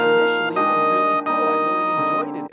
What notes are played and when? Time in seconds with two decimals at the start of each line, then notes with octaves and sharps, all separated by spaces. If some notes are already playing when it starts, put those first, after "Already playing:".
Already playing: A#2 F3 A#3 D#4 F4 G#4 F5
0.56 D#3 G#3 D4 G4 D#5
1.26 G3 A#3 D#4 D#5
1.97 D3 G3 C4